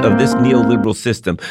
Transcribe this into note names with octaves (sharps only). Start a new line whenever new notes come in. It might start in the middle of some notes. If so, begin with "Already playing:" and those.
Already playing: C2 C3 G3 C4
A#3
C4
C4
A#3